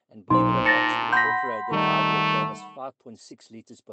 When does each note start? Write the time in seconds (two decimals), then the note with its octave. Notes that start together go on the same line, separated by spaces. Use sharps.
0.30 B1 A#2 D#4 C5 C6
0.66 A5 A6 A#6 C#7
1.12 F#5 B5 C6 G6 A#6 B6
1.72 D#3 G3 A3 D#4